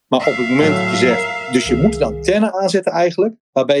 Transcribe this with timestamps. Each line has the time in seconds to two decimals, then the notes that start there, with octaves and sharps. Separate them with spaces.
0.20 E5 F5
0.61 A2 F#3
1.11 A#4
1.66 C2 D#3 G#4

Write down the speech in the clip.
Maar op het moment dat je zegt, dus je moet een antenne aanzetten eigenlijk, waarbij